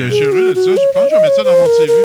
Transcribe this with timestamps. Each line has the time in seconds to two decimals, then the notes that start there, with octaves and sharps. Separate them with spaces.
0.11 G#4
0.32 F#4
0.55 F#4
0.77 C#5
0.94 C#5
1.10 D#5
1.27 C#5
1.44 C5
1.66 A#4
1.88 A#4